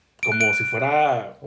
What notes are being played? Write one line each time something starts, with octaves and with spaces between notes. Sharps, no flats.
D7
F#6
D7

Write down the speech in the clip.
como si fuera...